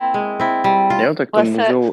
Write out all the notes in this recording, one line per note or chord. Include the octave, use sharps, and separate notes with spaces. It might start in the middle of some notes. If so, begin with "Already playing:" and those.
Already playing: A#3 C4 E4
G#3
C4 E4
G3
F4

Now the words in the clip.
Jo, tak to lese, můžou...